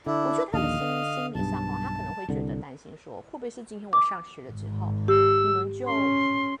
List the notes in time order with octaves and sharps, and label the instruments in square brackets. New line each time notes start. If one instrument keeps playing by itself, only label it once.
[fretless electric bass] D3 [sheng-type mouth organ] D4 E4
[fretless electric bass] A#1 D#2 D3 [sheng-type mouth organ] D#5 F5
[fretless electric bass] D3
[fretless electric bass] B1 G2 [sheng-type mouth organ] A5
[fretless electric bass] C2 D3
[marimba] D6
[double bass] G#1
[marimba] G4 [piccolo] E6
[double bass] C#4 [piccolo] C6